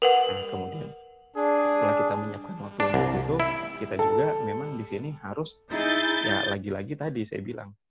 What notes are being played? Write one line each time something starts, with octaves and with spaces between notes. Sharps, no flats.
A#4 B4 F#5
D4 G#4
D4
C2
E4
A4
D#4 E4 G#4 G6 A6